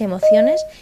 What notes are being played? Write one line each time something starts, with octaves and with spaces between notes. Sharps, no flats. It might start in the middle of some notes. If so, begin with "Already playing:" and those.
D#5